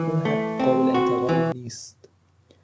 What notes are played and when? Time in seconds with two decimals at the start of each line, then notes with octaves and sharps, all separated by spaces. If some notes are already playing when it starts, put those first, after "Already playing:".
Already playing: E3
0.25 A3
0.60 C4
0.94 F#4
1.29 E3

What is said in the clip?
اون حق قابل انتقال نیست.